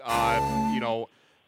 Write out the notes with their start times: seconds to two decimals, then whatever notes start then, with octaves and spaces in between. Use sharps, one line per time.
0.11 C#2 A5
0.46 A3